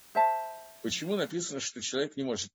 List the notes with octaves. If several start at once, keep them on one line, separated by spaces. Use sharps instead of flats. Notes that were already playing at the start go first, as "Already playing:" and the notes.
C5 E5 A5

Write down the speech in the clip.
Почему написано, что человек не может?